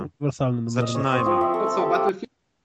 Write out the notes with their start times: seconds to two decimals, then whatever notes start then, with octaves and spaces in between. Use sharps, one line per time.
0.81 D#5
0.95 C#5
1.12 C4
1.26 F3
1.41 E5
1.54 A4
1.67 A4
1.78 G4
1.95 D6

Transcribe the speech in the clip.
Uniwersalny numer. Zaczynajmy. To co, Battlefield?